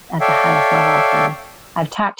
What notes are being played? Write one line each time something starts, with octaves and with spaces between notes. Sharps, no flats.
A4 C#5 D5 E5 F5 G5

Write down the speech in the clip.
at the highest levels. And I've talked